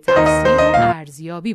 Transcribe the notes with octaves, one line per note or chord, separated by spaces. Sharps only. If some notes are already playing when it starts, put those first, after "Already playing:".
C5
D#2 D#3 D#5
D#5
C5
D#5
A#2 F5